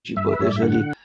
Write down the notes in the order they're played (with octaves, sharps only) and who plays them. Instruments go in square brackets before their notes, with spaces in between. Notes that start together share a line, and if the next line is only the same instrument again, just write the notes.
[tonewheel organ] G2 E5
B4
G2 C#5
D5
E5
D3 F#5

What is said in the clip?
bo jeżeli